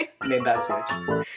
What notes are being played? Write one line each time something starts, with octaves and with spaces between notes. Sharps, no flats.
E6 F6 A#6 D7 E7 F#7
C#6
B4 F5 A#5 D6 G#6 A6
E5 G#5 A#5 C6 D#6 E6
F2 C#6 A6 F7
A1 A3 A#4 D5 B5 F#6